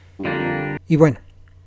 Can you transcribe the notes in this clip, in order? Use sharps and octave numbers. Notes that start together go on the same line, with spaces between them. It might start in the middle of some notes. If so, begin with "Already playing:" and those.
G2
F2 D3 G3 A#3 D4
F2